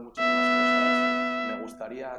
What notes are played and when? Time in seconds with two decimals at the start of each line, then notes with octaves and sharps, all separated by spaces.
0.19 B3 E5